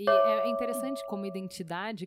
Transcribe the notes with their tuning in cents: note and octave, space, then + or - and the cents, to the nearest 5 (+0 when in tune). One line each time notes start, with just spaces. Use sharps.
C#5 +0 E5 +0 D6 +0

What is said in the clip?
E é interessante como identidade.